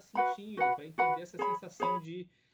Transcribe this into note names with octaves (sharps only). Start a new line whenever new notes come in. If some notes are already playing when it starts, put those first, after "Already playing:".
F#4 B4 F#5 B5
F#4 B4 F#5 B5
F#4 B4 F#5 B5
G#4 C#5 B5
G#4 C#5 B5